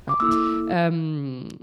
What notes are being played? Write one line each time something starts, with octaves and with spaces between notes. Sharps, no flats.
D6
A#3 E4 A4 E6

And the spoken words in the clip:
Hein. Euh,